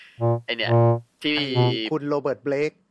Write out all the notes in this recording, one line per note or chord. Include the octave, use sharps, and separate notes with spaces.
A#2
A#2
B2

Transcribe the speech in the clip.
ไอเนี่ยที่ไอ้คุณโรเบิร์ตเบลก